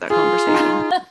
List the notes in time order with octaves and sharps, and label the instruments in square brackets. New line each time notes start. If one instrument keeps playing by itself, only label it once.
[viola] F4 [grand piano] G#4
[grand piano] D#4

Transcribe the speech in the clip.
that conversation.